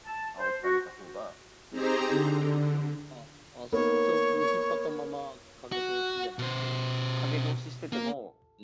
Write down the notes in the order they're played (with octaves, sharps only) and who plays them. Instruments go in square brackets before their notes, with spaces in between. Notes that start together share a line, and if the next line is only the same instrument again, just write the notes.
[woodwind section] A5
C5
F#4
[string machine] C4 D#4 G4 G#4 C5 A#5
D3
[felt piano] A#3 B3 D#4 [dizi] C#5
[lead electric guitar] F#4
B2 C5
A#3